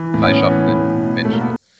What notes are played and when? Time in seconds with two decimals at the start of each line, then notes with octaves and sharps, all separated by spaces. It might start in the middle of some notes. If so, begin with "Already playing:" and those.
Already playing: E3
0.14 A2
0.22 B3 C#4
0.41 E3
0.68 A2
0.95 B2
1.21 B2 A3
1.33 A#3
1.40 B3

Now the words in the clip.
freischaffenden Menschen